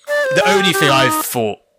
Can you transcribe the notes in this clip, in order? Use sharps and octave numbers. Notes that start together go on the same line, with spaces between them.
D5
C5
G#4
G4
G4
D#4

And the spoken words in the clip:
the only thing I thought